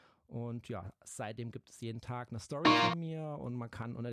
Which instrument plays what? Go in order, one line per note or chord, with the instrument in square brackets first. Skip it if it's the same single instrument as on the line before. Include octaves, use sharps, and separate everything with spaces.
[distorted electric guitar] A#3 F4 [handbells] D#4 C#6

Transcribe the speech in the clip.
Und ja, seitdem gibt es jeden Tag eine Story von mir und man kann unter